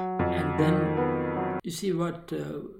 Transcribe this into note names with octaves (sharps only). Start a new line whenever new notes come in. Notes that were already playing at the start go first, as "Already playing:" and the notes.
Already playing: F#3
F2
D#3
B3
F#3